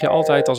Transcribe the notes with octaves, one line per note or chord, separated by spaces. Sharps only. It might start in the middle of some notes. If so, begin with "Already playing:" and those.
Already playing: D#5 G5
C5
A#4
C5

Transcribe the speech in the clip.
je altijd als